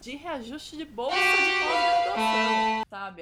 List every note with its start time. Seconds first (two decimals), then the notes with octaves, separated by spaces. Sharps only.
1.09 F#4 G4
1.67 B4 F5
2.15 A3 B5